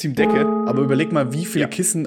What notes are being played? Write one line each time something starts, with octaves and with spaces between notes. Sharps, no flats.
A3 G#4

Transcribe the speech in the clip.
Team Decke, aber überleg mal, wie viele Ja. Kissen